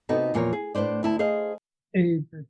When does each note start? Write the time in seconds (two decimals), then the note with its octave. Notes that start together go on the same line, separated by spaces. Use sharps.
0.09 C3 B3 D#4 F#4 A4
0.34 E2 A#2 F3 A#4 C#5
0.53 G#4
0.75 A2 D4 B4 C5 D5
1.03 D2 E4 A5
1.19 G#4 C5 D#5 F5